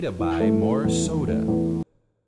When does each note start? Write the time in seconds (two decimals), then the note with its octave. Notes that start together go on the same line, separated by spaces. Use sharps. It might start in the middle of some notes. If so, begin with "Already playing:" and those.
0.19 E3
0.40 A3
0.62 A3
0.84 E2
1.05 E2
1.28 A3
1.48 E2